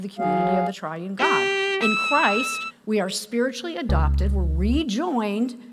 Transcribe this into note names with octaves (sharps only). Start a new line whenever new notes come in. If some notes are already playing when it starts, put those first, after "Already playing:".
F#3 G#4 F5
G4
E6
C#2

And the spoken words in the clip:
the community of the triune God. In Christ, we are spiritually adopted, we're rejoined